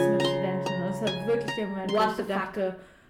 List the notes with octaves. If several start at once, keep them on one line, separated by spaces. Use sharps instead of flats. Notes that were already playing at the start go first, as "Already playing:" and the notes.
Already playing: C#3 F3 G#5
A#5 C6
A#5
G#5
A#5
C6